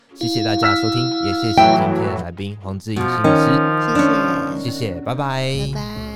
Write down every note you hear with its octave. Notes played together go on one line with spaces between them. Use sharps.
E4 F5
E6 F6 B6
A2 E3 F#3 E5 G5
B2 F3
D#3 C#4
C#4 D4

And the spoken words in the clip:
谢谢大家收听，也谢谢今天的来宾黄志英心理师。谢谢，谢谢，拜拜，拜拜。